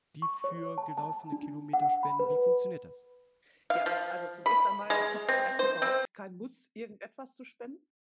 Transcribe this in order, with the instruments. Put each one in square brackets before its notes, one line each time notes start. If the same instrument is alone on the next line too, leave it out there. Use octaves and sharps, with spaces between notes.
[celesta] C#6
C#5
A5
A5
D4
F#5
B5
B4
[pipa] F5
F3
B5
G#3
C4
C5
C4